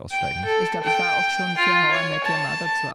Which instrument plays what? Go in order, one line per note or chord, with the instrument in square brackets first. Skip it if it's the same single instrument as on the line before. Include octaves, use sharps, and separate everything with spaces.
[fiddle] G5
A4
G5
F4
C#5
A5